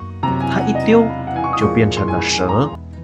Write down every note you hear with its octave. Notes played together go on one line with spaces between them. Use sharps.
C3 F#3 A#5
G#5
F#5
D#5
F5
F#5
G#5
C#6
D#6
A#2 F3 G#3 C#6
C6
G#5
G#5
A#5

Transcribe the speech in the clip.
他一丢就变成了蛇。